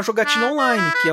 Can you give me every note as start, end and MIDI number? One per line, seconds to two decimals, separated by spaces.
0.25 0.46 62
0.58 0.73 75
0.77 0.92 64
0.95 1.07 71